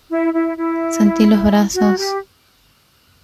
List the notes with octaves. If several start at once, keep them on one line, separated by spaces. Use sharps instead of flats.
E4
E4
E4
F#4
G4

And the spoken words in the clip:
Sentí los brazos